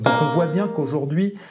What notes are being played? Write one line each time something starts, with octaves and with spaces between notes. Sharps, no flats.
A#3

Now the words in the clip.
Donc on voit bien qu'aujourd'hui,